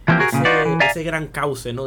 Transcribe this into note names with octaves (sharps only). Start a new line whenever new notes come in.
E3 F3 A#3 C4 G4
F#4 G#4 A#4
A#2 C#3
D#4 F4 F#4 D5
E3
D5 E5 F5 G#5 A#5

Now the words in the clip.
ese, ese gran cauce, ¿no?